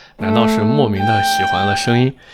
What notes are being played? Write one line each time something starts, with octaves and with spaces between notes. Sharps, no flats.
A3
G5